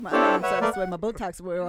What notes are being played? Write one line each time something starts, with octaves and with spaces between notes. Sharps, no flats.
D4 E4 G4 A4 C5 C#5
B4 C#5 E5 F#5
A3 A#3 A#4 B4 D5
F#5